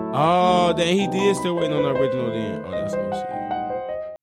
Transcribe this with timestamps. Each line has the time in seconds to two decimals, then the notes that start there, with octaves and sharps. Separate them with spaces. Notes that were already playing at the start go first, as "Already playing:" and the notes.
Already playing: A2 F#3 A3 E4 A5
0.42 D#2 D#3 F#3 A3
0.99 C2 C3 F#3 B3 D#4 G5
1.19 B5
1.37 B5
1.57 F#2 D#3 A3 E4 C5
1.77 B4
1.95 C5
2.15 E2 D#3 A3
2.72 G2 E3 G3 D#5
2.93 C5
3.12 F#5
3.31 B1 A2 G3 D#4 G5
3.51 F#5
3.70 C5
3.89 D#5